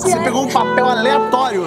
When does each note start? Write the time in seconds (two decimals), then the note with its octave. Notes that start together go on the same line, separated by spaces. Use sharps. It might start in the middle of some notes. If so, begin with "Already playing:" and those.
Already playing: E2 B2 F#3 A3
0.57 B4
1.03 A4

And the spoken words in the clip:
Você aí- pegou um papel aleatório.